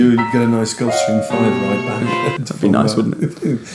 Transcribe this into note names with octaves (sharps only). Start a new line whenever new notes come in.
A#5 E6 B6
C#5 D#5 F5 F#5
B2 G3 A3 C#5
F4 B4 C5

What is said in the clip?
you, you get a nice Gulfstream 5 ride back. that'd be nice, wouldn't it?